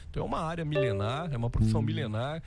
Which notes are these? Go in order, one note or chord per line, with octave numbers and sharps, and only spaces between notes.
G4 D5
A2